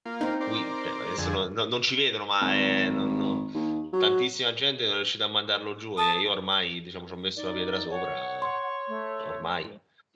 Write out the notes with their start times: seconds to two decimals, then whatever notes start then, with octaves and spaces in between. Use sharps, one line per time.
0.06 A#3 F4
0.21 C4 D#4
0.41 A#4 C5 D5
1.18 F2 D3 G#4
2.41 G#1
3.54 D#2
3.93 F#3
5.98 A5 D#6
7.37 D#4 D5
7.90 C#5 F#5
8.42 C6
8.88 A3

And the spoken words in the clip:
qui, cioè, adesso no, no, non ci vedono, ma è, non, no, tantissima gente non è riuscita a mandarlo giù e io ormai diciamo, ci ho messo la pietra sopra, ormai.